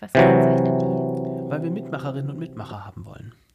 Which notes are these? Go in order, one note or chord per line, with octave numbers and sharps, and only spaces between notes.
C3 E3 F#3